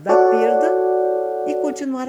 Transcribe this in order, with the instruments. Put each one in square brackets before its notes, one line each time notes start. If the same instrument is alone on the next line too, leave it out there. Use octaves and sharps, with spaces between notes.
[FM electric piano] F#4 A4 C#5 D5 F#5